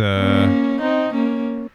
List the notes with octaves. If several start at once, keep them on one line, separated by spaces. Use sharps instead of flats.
A#3 C#4
C4 D#4
A#3 C#4